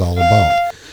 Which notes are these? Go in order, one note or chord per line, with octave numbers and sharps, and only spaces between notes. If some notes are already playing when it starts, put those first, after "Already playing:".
F5